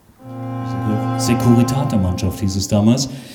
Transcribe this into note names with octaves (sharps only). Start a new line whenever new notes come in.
A#2 C4